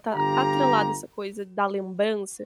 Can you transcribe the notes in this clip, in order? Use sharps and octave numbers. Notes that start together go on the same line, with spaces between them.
G1 D3 F4 G4 A#5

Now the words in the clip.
tá atrelada a essa coisa da lembrança.